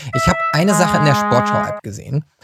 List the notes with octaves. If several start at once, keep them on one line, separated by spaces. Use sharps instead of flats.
E5
G#3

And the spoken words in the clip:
Ich habe eine Sache in der Sportschau-App gesehen